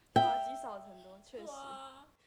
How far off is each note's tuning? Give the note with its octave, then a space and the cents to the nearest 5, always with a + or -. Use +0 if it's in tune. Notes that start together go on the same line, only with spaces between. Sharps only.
E5 +0 G5 +5